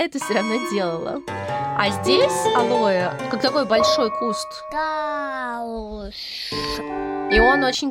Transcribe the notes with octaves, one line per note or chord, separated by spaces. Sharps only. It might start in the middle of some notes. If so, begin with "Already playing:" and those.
D#4 B5 C#6 G6
F4
G2
C#3
G2
F#4
F3
A4
G3
A5
C#3
C4
C#5
D#5 C#6
D3 C6
G4 F#5
F#4 A6 D7